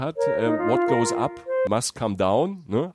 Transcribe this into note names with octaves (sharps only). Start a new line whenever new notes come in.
A#4 C#5
D#4
F4
F4
A#4
F4
C5